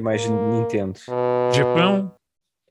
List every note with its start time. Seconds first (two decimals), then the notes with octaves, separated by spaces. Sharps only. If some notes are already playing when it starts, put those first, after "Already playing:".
0.11 A#3
1.09 B2